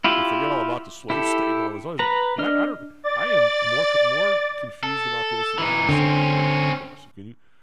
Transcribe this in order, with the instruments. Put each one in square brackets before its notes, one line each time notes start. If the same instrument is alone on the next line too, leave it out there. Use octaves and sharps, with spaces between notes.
[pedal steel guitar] E4 F4 G4
E4 G4 A4
B4 A#5
D4 D#5 F6
[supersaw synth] D5 A6
[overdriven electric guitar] A4
E3 D#4
[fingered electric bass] D3 [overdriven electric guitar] C4 C#4